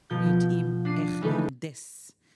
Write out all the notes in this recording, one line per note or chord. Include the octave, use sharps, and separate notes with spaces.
B2 F3 G6
D4 C7 D#7
C#3 E3 G#3 A3 D#4 B4